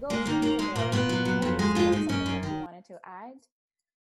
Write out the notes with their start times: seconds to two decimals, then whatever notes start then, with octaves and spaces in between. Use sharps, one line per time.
0.10 G#3 A#3
0.26 D#3 A#3
0.42 D#3 A#3
0.59 F2 G#3
0.76 A#2 A#3
0.92 A#2 B3
1.09 F#3
1.25 F#3
1.42 F2
1.59 G#3
1.75 F2 F4
1.92 F2 D#4
2.09 F#2 C#4
2.26 F#2
2.43 D#3